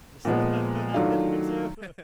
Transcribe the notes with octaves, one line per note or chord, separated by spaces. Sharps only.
A#2 F3 G#3 B3
D#3 F#3 A3 D4 F4